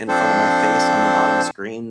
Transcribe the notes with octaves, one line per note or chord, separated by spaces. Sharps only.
F3 C4 D4 A4 C5